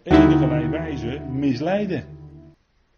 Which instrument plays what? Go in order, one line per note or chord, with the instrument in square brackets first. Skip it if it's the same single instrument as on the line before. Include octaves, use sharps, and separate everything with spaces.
[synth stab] D#2 D3 E4 [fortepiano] D#3 F#4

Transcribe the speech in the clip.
enige wijze misleiden.